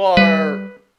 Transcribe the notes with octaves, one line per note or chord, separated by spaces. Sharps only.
G3 B4